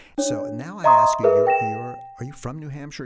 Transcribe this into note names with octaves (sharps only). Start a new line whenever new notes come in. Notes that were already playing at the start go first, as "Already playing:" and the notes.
D4 C#5
D#5 E5 A#5 C6 C#6 D#6
G#4 A#4 B4 E5
G5 A#6 E7